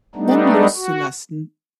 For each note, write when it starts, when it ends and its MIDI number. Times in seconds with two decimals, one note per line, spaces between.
0.15 0.67 55
0.15 0.67 57
0.15 0.67 59
0.15 0.67 62
0.15 0.67 63
0.75 1.06 66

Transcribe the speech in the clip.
um loszulassen,